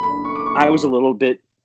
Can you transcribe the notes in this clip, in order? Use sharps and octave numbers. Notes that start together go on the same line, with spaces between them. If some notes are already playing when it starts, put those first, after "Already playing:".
Already playing: F#2 B5
D4
C#6
D6
C#6
F#2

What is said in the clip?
I was a little bit